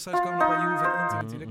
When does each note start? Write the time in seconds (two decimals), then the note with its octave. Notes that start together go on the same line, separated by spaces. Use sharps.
0.13 F4
0.40 D#4
0.84 C5